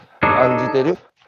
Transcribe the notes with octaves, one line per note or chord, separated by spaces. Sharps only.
D4 D#4 G4 A4 C#5 D#5